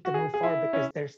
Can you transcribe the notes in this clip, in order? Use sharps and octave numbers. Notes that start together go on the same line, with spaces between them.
F#4
G#4
G#4
E4
C#4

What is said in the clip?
to move forward because they're